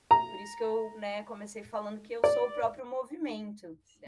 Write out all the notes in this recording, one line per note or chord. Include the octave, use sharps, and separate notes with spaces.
A#5
D5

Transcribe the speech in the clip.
por isso que eu, né, comecei falando que eu sou o próprio movimento, Sim.